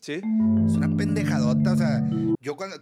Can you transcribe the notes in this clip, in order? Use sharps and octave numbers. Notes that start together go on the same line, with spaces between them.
A3
G2
E3
D4
D4
D3
A3
D3
A3
B2
F#3
E4